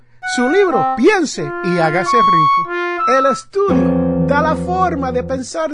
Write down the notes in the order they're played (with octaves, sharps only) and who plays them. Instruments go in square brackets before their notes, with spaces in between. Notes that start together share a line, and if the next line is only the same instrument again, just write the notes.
[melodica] F#5
C4
[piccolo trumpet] F4
C#6
F4
E6
[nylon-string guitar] E2 F3 C4 G#4 C#5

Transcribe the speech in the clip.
su libro Piense y hágase rico. El estudio da la forma de pensar